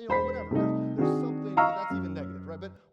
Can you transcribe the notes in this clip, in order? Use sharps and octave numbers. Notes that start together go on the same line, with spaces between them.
E1 C5 B5 B6
C3 G3 A3 D#4
D#3 C4 D4 F#4 G#4
D#5 F5 A#5 C#6 E6 F6
F#2